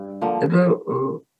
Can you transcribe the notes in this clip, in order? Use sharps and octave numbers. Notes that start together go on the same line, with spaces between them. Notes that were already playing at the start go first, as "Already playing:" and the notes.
Already playing: G2
D3 F3 A#3